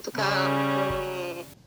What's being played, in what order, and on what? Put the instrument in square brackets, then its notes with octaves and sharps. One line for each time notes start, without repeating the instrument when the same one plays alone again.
[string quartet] C#3 G3 C#4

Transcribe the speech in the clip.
така м-